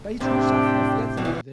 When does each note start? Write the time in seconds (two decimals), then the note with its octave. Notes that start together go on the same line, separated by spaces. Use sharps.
0.20 A2 C3 D4 G4 C5 E5 G5
1.17 B2 D3
1.25 E3